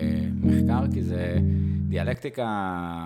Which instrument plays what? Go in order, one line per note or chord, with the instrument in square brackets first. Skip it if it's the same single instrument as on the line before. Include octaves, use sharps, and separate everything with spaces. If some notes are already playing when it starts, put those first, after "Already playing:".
Already playing: [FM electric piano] F2 C3 G3 A#3 D#4
F2 C3 G3 A#3 D#4
F2 D3 G3